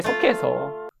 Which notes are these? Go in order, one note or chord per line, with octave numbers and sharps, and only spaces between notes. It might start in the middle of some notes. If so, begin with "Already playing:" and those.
A3 F4